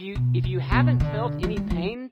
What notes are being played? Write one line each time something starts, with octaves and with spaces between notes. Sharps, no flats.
B2
C3
B2
D3
F3
G3
F3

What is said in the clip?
you if you haven't felt any pain